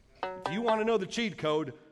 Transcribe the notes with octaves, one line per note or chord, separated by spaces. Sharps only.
F#3
G3
A3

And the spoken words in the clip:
If you want to know the cheat code,